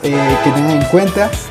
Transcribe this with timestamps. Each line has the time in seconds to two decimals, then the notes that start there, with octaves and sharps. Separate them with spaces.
0.12 E4 G#4 B4 G5 A5
0.53 E5
0.99 D5